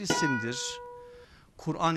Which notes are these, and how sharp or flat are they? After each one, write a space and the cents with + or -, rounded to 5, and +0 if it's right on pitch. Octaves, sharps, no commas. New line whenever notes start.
B4 -25